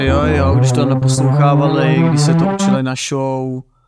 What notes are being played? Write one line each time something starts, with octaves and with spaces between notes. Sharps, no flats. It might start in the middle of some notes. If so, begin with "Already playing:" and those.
E2
E2
F2
B2
C3
B2
C3
C3
C3
D3
D#3
E3
D3
E3
G3
G3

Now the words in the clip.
Jo, jo, když to naposlouchávali, když se to učili na show.